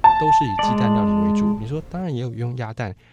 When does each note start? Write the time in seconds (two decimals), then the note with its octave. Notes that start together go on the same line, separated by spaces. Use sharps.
0.04 A5
0.59 G#3 D5